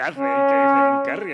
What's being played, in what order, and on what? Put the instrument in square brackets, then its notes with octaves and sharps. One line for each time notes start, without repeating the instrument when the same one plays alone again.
[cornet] C#4